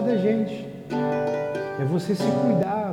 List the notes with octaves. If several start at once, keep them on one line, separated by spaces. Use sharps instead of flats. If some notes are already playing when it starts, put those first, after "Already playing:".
Already playing: C#3 F#3 A#3
F#5
D3 G3 B3 B4
B4
A#4
B4
G4
C#3 G3 B3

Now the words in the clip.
da gente. É você se cuidar,